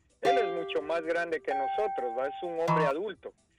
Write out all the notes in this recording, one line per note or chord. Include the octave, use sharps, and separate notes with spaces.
G4 F5
G5
E3 D#5 A#5 C#6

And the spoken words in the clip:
Él es mucho más grande que nosotros, ¿va? es un hombre adulto.